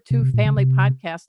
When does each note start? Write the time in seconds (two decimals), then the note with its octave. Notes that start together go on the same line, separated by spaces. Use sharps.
0.11 C3
0.22 C3
0.34 A#2
0.45 C#3
0.57 C3